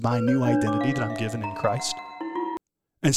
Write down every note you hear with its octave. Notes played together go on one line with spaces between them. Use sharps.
B4
C#5
D4
D6
F5
E5
A#5
F#5
F#5
F#5
E4
F4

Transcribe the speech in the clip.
my new identity that I'm given in Christ. And